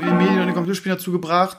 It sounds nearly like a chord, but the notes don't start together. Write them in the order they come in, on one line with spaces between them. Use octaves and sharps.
D4 A#3 F#3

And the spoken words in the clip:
in den Medien und den Computerspielen dazu gebracht.